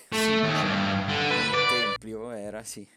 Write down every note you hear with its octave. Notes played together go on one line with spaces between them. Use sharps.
A3
D#2
G2
D3
B4
D5